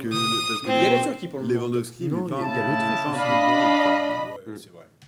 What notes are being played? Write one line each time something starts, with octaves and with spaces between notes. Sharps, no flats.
D#6
C4
C#3 E4 A5
D4 D#5 F5 B5